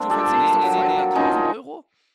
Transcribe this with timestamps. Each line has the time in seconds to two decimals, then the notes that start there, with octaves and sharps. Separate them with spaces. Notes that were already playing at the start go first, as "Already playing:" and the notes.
Already playing: G3 A#3 C4 D4
0.10 F3 G4 A4
0.36 A#3
0.62 F#3
0.89 A#3
1.15 F3 C#4 D#4